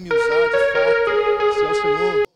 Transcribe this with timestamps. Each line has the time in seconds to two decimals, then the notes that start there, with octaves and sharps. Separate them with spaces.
0.11 A#4
0.32 A#4
0.53 C#5
0.75 A#4
1.07 G#4
1.40 G#4